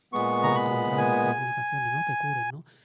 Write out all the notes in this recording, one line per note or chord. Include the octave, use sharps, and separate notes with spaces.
A#2 G#3 B3 C#6
A#5
B5
G#5